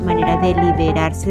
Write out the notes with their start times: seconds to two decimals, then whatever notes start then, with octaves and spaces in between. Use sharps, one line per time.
0.10 A4
0.22 F#4
0.42 F#3
0.58 G4
0.71 C2
0.88 G#3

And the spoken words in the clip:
manera de liberarse